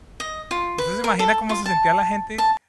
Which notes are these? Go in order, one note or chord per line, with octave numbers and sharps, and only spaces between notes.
D#5
F4
B4
A#4
A4
F4
A5
A5